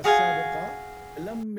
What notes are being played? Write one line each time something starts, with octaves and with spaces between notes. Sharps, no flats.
F#4 G#4 F5 G#5